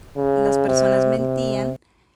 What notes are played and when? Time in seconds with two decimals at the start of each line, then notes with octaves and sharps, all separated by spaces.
0.17 C#3
0.68 C3
1.19 C3